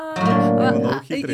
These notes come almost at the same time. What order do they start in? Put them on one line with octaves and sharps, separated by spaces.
F#3 A2 A#3 D3